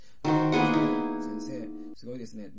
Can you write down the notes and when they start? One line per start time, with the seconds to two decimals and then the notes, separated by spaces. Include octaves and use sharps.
0.25 D#3 F#4 C5
0.52 A#3 B3 G#4 F#5
0.73 D#4 E4